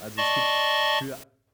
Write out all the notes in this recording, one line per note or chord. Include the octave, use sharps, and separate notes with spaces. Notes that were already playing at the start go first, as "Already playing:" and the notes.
D5 D#5 A5 C6 C#6